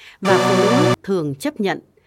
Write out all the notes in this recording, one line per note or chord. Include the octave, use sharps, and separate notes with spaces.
B2 F#3 D5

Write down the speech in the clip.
và phụ nữ thường chấp nhận,